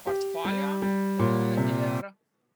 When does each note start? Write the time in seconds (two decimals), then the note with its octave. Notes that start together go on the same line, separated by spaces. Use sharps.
0.07 G4
0.45 G3
0.82 G3
1.19 A#2
1.57 C3